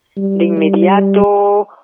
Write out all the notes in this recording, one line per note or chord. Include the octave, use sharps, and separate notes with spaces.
G3
G3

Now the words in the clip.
de inmediato,